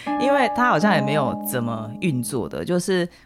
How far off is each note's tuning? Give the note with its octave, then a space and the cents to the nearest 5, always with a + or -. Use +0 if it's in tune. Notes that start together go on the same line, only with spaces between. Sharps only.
D4 +5 G#5 +0
G#3 +0 C4 +0